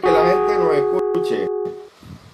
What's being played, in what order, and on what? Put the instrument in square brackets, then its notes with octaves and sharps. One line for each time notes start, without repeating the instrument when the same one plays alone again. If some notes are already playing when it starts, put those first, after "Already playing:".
[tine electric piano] F#4 G#4 G#5